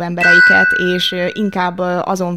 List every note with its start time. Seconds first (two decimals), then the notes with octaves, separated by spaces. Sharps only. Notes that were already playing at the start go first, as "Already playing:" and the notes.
0.21 F#6 G6 B6 E7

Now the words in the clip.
embereiket, és inkább azon